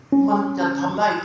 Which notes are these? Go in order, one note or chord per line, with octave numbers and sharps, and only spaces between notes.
C#4